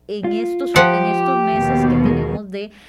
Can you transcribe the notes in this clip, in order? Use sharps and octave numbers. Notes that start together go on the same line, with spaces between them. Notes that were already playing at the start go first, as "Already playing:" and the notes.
F4
F3 G4 F#5
D#2 B2
G#3 G#4 A#4